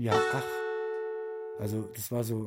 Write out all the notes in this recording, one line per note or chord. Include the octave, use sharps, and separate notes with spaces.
F#4 A4